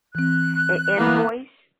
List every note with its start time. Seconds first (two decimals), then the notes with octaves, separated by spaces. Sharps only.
0.15 E3 C4 F#6
0.97 E3 A#3 B3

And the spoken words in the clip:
an invoice,